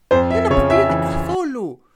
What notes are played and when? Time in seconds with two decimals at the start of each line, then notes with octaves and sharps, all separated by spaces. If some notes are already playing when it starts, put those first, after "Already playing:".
0.11 F2 C5
0.31 E5
0.50 C#3 C#5
0.70 E5
0.89 E3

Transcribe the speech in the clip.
Δεν αποκλείεται καθόλου